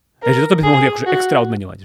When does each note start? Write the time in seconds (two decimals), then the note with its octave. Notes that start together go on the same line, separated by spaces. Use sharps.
0.22 A#4
0.64 G#4
1.06 F#4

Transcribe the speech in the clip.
Hej, že toto by sme mohli akože extra odmeňovať.